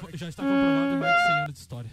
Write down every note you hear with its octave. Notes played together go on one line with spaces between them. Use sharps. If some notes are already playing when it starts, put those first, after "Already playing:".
C#4
F5